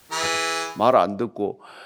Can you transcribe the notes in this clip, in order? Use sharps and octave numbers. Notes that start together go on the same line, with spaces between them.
E3 G#4 B4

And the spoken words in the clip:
말 안 듣고